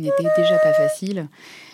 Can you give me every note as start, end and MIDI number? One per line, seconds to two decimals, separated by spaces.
0.06 0.20 73
0.24 0.89 75